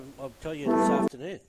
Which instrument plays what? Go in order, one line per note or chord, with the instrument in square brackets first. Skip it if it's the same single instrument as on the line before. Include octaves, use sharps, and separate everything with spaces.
[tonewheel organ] G3 B3 E4 A4 [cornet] A3